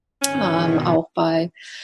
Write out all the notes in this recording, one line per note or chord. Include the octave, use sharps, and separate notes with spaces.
G#2 B2 D#3 C#4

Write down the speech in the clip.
ähm, auch bei